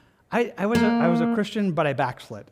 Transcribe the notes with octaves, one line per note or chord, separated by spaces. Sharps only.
A#3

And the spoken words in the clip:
I, I, was a, I was a Christian, but I backslid.